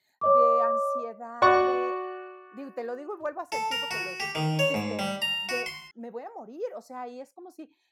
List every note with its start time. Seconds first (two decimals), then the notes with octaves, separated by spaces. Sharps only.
0.21 C#5 D#5 D6
1.42 F#4 D5 F#5 C#6
3.52 A4
3.71 A#4
3.91 F#4
4.20 G4
4.35 D#3
4.59 C#5
4.74 G#2
4.99 G3
5.22 A#5
5.49 F#4
5.66 C6